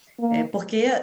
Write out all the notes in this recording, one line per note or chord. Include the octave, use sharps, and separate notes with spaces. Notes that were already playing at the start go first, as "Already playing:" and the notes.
A#3